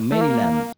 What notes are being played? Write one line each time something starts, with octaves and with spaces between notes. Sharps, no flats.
A3
A#3